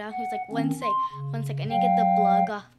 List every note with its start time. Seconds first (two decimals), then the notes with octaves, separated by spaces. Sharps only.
0.12 F#5
0.51 D#3 C4 C#4
0.82 C6
1.13 C#3
1.71 F#3 F5 G5